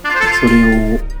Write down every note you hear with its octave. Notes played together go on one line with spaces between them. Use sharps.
D4
F4
C5
A4
F4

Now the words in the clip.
それを